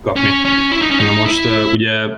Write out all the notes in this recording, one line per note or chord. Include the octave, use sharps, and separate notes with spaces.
C#4
C#4
E4
D#4
C#4
D#4
E4